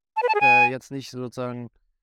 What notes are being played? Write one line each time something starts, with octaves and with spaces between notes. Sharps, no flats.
A5
B4
A5
G#4
G#5